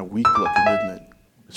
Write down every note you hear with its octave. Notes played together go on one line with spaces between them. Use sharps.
E6
D6
G#5
G#5
E5